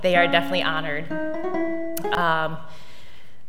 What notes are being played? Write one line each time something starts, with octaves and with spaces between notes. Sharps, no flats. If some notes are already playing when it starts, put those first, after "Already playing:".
C#4
D#4
E4
F#4
E4
G#4